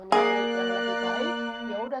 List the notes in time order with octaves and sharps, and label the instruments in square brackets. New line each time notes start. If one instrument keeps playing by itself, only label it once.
[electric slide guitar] A#3 [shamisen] G#4 [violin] D5 F#6